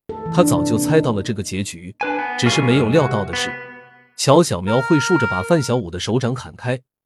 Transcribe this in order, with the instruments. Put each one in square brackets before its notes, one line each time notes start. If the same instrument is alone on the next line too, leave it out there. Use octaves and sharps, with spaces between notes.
[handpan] A4
E3
D4
C3
A#3
D#4
[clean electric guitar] D4 B4 G#5
B3
B1 G3 F#4 A#4 F5 G#5
F#2 G#3
C3 F#4
B3
[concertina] A#4